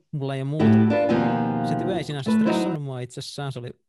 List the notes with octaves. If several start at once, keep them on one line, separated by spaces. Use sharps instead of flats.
A2 E4 F#4 G4
D4 F4 B4
D#2 B2 F3 C4 F4 G#5
A3 B4
F#3 D#4 E4 C5